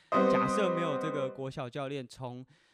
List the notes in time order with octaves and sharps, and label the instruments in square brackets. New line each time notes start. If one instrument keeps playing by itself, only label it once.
[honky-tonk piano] G3 B3 C4 C5 D#5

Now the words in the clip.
假设没有这个国小教练从